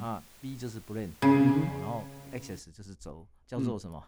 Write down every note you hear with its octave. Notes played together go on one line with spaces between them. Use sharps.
C#3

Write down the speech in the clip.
啊，B 就是 brain，嗯哼，然后 X 就是轴，叫做什么？